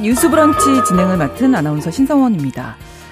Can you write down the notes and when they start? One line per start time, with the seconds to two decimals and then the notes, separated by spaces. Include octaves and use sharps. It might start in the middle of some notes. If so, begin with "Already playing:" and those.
0.17 E4 E5 E6
0.37 D#5 D#6
0.57 G4 A#4 D#5 D#6
0.78 D#5 D#6
0.98 E4 D5 D6
1.38 G4 A#4
1.79 E4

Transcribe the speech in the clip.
뉴스 브런치 진행을 맡은 아나운서 신성원입니다.